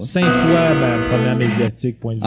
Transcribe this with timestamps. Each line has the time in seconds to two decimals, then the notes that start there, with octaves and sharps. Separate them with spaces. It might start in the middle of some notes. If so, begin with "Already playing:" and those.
0.22 B1 B3 C4 E4 F#4 D#6 F#6
0.47 A#3 B3 E4 G4 A#4
1.11 A3 A4
1.41 B2 F3 F#3 G#3 F4 B6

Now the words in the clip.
Cinq fois ma première médiatique, point de vue.